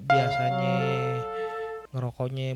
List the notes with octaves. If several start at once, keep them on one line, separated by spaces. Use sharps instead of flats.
C#3 F5
F#3
A4